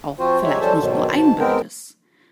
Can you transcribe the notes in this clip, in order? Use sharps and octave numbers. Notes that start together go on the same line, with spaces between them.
F3 C4 F4 F#4 C5
F#3 G#3 G4 C#5 E5
F3 G3 C#4 A4 C5 A5
G#2 B2 D#3 F#3
G#2 A5
G#3 B3 C4 A#4 G5